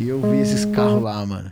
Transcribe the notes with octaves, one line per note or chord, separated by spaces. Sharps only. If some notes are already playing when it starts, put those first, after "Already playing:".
G#3
G#3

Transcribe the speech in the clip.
E eu vi esses carros lá, mano.